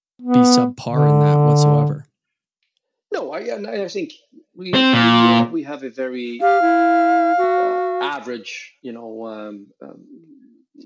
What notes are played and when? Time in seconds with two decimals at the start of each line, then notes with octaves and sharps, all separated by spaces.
0.22 B3
0.89 D3
4.74 C4
4.93 A#2
6.41 G4 F5
6.62 E4
7.38 F#4